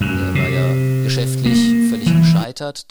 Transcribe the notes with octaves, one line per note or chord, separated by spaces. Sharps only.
F#2
C3
A#3
E3